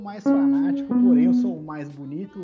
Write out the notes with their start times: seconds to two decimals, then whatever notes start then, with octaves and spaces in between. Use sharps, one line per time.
0.26 C#4
0.91 B3